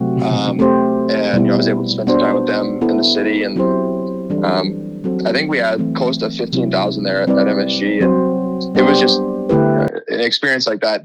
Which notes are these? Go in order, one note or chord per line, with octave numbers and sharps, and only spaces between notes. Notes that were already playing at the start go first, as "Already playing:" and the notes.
Already playing: C3 F#3 A3 C4 F#4
A3 C4 G4 C5
B2 G3 B3 E4
B3 D4 F#4 C5
B3 E4 A4
F#3 C4 E4 G4 C5
E3 G3 D4 A4
F#3 C4 F#4 A4 C5
E3 A3 C4
C3 F#3 C4 E4
G3 C4 E4 B4 D5
F#3 C4 F#4 C5
G3 B3 D4 G4 C5
D3 A3 E4 G4 B4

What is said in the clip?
um, and you know I was able to spend some time with them in the city, and um, I think we had close to fifteen thousand there at, at MSG, and it was just you know, an experience like that.